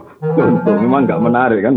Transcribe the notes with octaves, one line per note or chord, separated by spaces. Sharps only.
D#3
E3
F3
E3
F3
G#3
F#3
F#3
F3
E3
E3